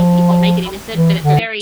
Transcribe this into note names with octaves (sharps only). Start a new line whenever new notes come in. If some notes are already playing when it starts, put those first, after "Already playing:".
Already playing: F3
E3
D3